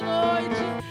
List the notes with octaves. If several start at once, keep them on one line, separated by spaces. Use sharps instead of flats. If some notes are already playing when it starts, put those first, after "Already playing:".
Already playing: A2 E3 A3
A#3
A3
A2 E3 A#3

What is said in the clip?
noite.